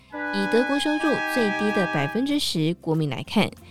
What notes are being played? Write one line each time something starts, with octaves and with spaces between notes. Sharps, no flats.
D4 B4 G#5
D#4 G4